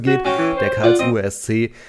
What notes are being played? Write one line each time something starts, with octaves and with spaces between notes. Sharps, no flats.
F#4
C#4 F#4 F5 G5
E3
C5
F4 D5 F#5
C4 D#5